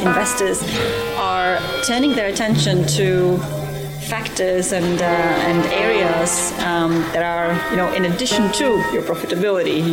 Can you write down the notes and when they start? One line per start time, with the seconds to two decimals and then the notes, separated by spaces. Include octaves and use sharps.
0.06 B3
0.73 A#4 G#5
2.51 D3 D#3
4.98 F3 F4 G4 A4
7.42 D#4
8.31 G#3 A#5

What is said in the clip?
investors, are turning their attention to factors and uh, and areas um, that are you know in addition to your profitability,